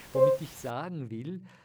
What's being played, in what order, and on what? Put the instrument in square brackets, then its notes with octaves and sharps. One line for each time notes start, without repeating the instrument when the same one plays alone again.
[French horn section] C5